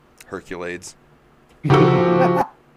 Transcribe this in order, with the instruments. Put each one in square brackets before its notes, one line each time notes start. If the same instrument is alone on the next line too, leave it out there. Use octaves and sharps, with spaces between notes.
[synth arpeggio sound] C#3 D#4 A4 [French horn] F3 [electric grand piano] F#4 G4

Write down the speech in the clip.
Hercules. I